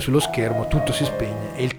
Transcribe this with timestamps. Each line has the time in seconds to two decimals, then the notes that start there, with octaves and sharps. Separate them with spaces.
0.21 E3 E5 F#5
0.48 G1 D#5 F5
0.75 G2 C#5 D#5
1.02 G#3 C5 D5
1.29 E3